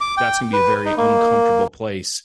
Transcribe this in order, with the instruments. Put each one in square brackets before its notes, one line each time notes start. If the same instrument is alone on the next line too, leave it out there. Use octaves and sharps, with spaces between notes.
[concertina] D6
G5
B4
D#4
A#3